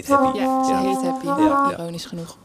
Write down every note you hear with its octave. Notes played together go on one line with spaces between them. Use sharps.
C#4
C4
C4
C#4
D#4
C#4